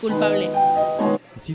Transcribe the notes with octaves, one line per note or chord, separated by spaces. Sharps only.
D#3 G#3 B3 B4
D#5
D#5
G5
D#5
D#3 G#3 B3 C#5